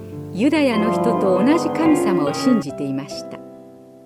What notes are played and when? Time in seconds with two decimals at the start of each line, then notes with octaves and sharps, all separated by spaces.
0.73 D2 F3 G3 E4 C6
1.14 G#2 D3 B3
1.43 D#3
1.86 D#3 C#4 F4
2.27 C#4 G#4 A#4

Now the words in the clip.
ユダヤの人と同じ神様を信じていました。